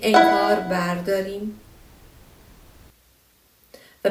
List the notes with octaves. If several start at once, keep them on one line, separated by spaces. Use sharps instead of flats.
E4 F#5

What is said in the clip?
انکار برداریم. و